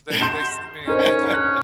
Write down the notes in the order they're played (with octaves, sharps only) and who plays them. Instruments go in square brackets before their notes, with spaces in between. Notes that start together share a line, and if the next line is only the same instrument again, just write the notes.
[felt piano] C6 G6 E7
[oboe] C#4 [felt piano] D#4 A#4 C5
[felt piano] F#6